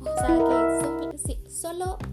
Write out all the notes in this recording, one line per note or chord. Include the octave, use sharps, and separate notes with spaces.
D#5
F#5
E4
A#4
E5